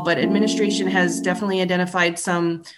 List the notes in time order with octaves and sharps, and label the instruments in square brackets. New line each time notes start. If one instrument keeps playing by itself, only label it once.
[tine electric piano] F#3 A3 A#3 C#4 F4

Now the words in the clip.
But administration has definitely identified some